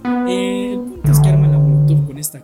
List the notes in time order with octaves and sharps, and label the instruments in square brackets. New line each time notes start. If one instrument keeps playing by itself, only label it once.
[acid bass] B3
[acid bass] A1 [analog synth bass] D3